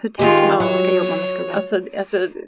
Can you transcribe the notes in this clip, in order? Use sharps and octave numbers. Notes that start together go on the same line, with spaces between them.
D#3 G#3 F4 G4
F#3 C#5